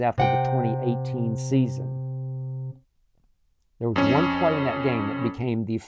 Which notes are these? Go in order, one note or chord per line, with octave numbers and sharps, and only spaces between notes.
C3 F#5 G5
F2 C#4